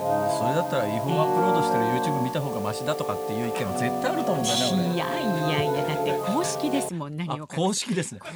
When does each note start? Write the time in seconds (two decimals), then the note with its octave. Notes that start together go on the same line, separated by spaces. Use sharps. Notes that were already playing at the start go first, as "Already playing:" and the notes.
Already playing: C#3 F3 G#3
0.09 D#4
0.25 E4
0.40 D4
0.62 D#4
0.84 E4
1.05 A#2 F#3 A#3 D4 F#4
1.36 A#4
1.69 C5
2.01 C#5
2.33 D#2 D3 F3 D5
3.61 E2 C#3 F#3 B3
4.25 C#5
4.85 B4
4.89 D2 C#3 F3 C5
5.42 G#4
5.54 A4
5.66 B4
5.74 A#4
5.96 A4
6.17 F2 C#3 F3 G#3 G#4
6.39 G4
6.60 F#4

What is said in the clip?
それだったら違法アップロードしてる YouTube 見た方がマシだとかっていう意見は絶対あると思うんだね俺。いやいやいやだって公式ですもん何を公式ですね。